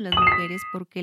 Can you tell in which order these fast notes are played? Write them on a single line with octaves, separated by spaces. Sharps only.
F#7 D#6 E7 C7 B6